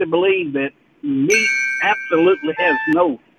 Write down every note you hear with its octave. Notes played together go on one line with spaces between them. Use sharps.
G6 C#7 D7
A5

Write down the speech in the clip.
to believe that meat absolutely has no